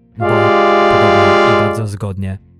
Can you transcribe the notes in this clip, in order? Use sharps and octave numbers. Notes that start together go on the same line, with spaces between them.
G#3 F4 G4 D5 F5